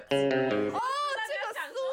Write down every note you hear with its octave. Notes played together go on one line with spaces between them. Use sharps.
C#3
C3
G#2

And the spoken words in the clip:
己。哦，这个苏